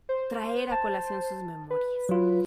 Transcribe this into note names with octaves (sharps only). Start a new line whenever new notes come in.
C5
A5
B4
F#3 F4